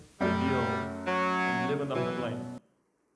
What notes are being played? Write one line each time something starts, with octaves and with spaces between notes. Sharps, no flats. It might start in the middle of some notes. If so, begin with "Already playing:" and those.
F#2 F#3 G3 A3
F#3
B2 E3 F#3 B3 F#4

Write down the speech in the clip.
te deel en lewendig te bly.